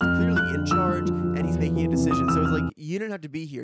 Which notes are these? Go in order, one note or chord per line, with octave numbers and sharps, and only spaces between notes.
F2 F6
F3
F2 F#6
D3
F3 E6
F3
F3
F3
E2
E3
E3
C3
E3 D#6
E2 E6
F6